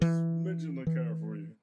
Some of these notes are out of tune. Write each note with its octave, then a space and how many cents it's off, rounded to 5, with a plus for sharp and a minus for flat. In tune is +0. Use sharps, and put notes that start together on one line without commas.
E3 +10
E3 -25